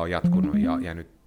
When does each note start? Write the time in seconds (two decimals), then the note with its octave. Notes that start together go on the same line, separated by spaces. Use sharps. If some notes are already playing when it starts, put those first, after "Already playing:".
0.24 F3
0.34 F#3
0.44 D4
0.53 G#3
0.63 C4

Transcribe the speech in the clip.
on jatkunut ja, ja nyt